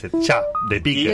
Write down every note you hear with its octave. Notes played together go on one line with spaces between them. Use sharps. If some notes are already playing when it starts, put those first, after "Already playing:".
E4
D5
D#6
D#2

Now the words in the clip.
ya, de pique.